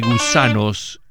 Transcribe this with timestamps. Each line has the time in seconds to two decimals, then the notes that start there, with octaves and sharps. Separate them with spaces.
0.03 C5
0.11 C#5
0.20 D4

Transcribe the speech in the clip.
gusanos